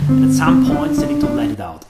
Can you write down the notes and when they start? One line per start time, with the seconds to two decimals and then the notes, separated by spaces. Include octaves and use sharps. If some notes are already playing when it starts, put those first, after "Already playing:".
Already playing: G2 D3
0.09 C4
0.47 C4
0.67 C4
0.72 D4
0.98 D4
1.23 D4